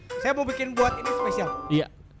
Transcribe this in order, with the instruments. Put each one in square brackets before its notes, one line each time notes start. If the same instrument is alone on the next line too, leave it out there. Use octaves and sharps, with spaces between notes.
[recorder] B4
C5
C5
[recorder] C5 [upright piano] D6
[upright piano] E6
[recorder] B4 [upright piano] D6
[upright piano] C6
D6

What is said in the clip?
Saya mau bikin buat ini spesial. Iya.